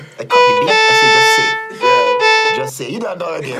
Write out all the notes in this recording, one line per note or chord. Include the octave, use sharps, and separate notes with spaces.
B4
A4
B4
A4